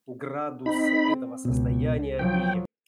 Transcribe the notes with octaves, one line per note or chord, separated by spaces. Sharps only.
C4 D#4 B5
C#2 B2
F3 F#3 G5